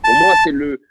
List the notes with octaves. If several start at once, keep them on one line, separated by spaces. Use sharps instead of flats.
A5